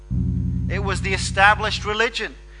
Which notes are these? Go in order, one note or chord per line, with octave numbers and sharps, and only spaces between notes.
B1 F2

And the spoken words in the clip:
It was the established religion